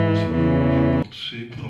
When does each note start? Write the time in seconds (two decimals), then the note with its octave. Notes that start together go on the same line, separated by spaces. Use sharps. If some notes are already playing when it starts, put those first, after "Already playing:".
Already playing: G#2 E3
0.32 E2 C#3 E3